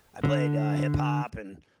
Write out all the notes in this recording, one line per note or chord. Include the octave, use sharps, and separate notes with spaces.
D3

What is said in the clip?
I played uh, hip hop and